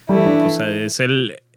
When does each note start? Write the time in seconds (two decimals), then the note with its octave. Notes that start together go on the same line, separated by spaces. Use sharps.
0.09 E3 G3 A3 E4
0.26 D4